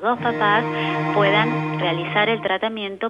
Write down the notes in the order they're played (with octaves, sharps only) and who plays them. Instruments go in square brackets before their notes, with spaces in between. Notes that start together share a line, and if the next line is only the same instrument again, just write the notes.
[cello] D#3 F4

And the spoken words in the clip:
dos papás, puedan realizar el tratamiento